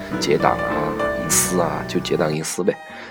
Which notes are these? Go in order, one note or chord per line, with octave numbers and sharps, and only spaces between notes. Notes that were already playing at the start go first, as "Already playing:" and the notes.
Already playing: G2 E5
D3 F#3 B3 E4
D2 D5
D5
D3 A3 E4 C5
C2 D5
B2 F#3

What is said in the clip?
结党啊、营私啊，就结党营私呗，